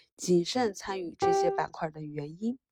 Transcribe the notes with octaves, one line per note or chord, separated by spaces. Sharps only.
G4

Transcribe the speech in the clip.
谨慎参与这些板块的原因。